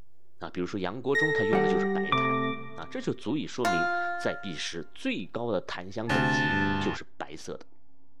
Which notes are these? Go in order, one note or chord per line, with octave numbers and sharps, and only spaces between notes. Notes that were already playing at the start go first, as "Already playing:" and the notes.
A4 A#6
G3 F#5
C3 A3 D6
F4
D2 C3 A5
G2